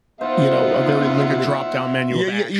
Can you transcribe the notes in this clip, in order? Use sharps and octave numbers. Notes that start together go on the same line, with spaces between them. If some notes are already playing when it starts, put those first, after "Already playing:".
B3 D#4 F4 C5 E5 F#5